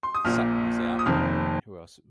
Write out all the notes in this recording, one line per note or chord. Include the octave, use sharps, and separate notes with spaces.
C6
D#6
A#1 A#2 A#3 F6
D#6
F1 F2 D#3 A#3 F6